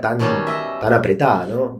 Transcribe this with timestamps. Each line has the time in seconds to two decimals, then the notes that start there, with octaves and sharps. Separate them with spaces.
0.19 B2 D#3 F#3 G3 C#4
0.47 D#5 E5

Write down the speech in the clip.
tan, tan apretada, ¿no?